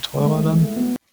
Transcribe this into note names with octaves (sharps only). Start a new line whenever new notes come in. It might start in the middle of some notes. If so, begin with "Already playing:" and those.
G#3
A3
G#3
A3
A3
B3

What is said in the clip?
teurer dann.